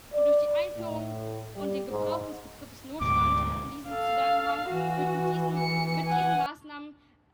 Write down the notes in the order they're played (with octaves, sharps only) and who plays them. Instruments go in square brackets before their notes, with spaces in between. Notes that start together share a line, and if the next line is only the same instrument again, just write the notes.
[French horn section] D5
A2
G3
G#2
[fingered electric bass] D2 G#2 B2 [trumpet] D6
[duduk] A4 [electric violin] F5
[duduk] E3 [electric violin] F#4
[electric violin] C#7
F#5 G#5